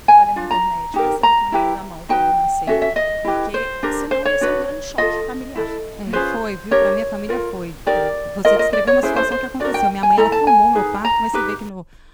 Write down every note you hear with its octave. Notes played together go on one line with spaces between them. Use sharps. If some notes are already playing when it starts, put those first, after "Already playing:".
G#5
D4 F4
A#5
D#4 G4 A#4
A#5
E4 G4 B4
D#4 F#4 B4 G5
C#4 F#4 A4 E5
E5
D#5
E4 G4 B4
C5
D4 G4 A#4
C5
C#5
D4 F#4 B4
F4 A4 D#5
E4 A4
C#4 F4 G#4 B4 C5
D4 G4 A#4 C#5
F4 A#4
D#4 G4 A#4 D5
F4 A#4 D#5
D#5
D5
C#5
C#4 E4 G#4 B4 C5
C5
C5
D4 F#4 A#4 D5
G5
G#5
E4 A4 A#5
A5
G#5
D#4 G#4 B4
A#5
D#4 G4 B4